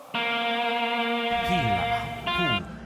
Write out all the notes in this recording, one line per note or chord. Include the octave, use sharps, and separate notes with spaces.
A#3
F4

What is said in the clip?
Píla, hú,